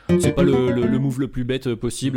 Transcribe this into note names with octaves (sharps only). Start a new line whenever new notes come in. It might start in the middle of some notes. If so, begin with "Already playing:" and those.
F3
D3
F3
B3
C#4
A3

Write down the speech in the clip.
c'est pas le, le, move le plus bête possible.